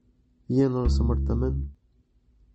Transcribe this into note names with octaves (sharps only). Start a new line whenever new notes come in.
C#2 E4